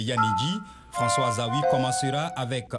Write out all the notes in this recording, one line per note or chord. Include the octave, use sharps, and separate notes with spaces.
A5 E6 F6
D5 F5 C6
F#5 C6
C5 F5 F#5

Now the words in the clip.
Yanidji. François Zawi commencera avec